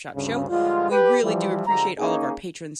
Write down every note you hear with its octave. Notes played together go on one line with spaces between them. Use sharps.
D2 G2 C#3
G2 D3 F3 G#3 F4
G4 B4
E3 F3 G3
D3 F3 G#3 G4 A#5
A#3 C#4 D#4 G#4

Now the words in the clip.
Shop Show. We really do appreciate all of our patrons.